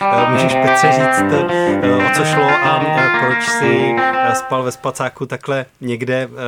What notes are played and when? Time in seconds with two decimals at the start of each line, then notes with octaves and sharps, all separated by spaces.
0.01 G3
0.18 D#4
0.35 C3
0.51 C3
0.67 G4
0.83 C3
1.00 C4
1.17 G2
1.33 F3
1.49 F3
1.67 G2
1.83 G2
2.00 C4
2.16 D#3
2.33 C4
2.48 F4
2.65 D#3
2.81 D#3
2.98 F4
3.14 A#3
3.31 A#3
3.48 A#3
3.63 A#2
3.80 A#2
3.97 C4
4.13 C4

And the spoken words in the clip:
Můžeš Petře říct, o co šlo a proč si spal ve spacáku takhle někde